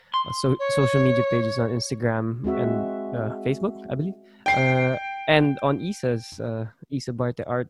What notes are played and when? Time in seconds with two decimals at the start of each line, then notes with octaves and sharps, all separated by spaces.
0.14 C6
0.59 C#5
2.44 G#3 C4 F#4 E5
4.46 G5 C7